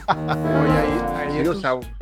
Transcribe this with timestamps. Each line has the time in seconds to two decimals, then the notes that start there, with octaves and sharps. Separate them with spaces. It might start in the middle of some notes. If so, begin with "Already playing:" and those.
0.11 D#2 D#3
0.44 E4
0.54 C#4
0.66 C4
0.75 F2 D3 A#3